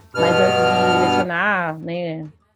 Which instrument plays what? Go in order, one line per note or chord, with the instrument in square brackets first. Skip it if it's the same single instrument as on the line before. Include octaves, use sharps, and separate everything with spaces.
[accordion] G2 B2 B3 F6